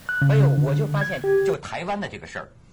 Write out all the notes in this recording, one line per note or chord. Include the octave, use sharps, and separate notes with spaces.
F#6
C#3
D3
G#6
G4